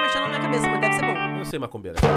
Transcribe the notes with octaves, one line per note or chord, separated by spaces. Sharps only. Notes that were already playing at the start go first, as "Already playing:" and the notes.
Already playing: F#3 C5 D#5
D3 A3 D4
F#4
G4
F#4
G4